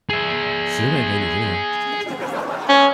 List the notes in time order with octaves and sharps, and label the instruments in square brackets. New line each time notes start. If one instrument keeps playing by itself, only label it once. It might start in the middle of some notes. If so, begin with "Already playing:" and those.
[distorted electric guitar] G#4 E5
[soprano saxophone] C#4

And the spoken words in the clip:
十块钱给你行不行？